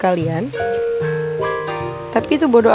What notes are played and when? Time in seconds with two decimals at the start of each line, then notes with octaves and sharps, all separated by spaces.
0.53 A#4 C#5 F#6
1.00 D#3 A4 G6 G#6
1.41 B5 C6 D6 G#6
1.67 F4 G4 D5 G5 A#5 D#6